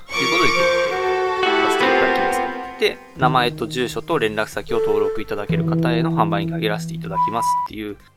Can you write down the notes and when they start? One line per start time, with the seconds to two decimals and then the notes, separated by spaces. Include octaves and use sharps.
0.11 F3 A#4 C#6 D6
0.55 C5
0.90 F#4 A4
1.43 A3 E4 F#4 G4
1.81 B3 C4 F4 A#4
3.22 D#3
4.69 A4
5.50 E3
7.14 B5